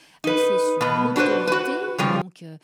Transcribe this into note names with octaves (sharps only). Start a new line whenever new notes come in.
D#4 B4
B2 B3
D4 F#4 G4 B4 C5
F#4 B4
C#3 F3 G3